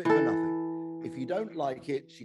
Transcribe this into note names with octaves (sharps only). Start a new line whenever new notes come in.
E3 A4